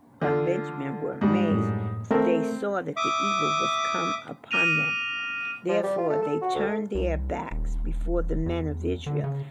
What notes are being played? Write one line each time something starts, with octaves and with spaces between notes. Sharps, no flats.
D3 F4
G#2 G3
F#2 A2
A3 C4 A#4 E5
E5 D6 D#6
D6 F6 A#6 D#7 F7
F3
G3
F4
A3
A4
F#4
D2
A3
C2
D#1
E2
D3
C#3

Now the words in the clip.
of Benjamin were amazed, for they saw that the evil was come upon them. Therefore they turned their backs before the men of Israel